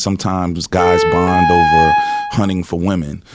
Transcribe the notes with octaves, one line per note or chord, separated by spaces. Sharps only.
A4
G#5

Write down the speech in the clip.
Sometimes guys bond over hunting for women.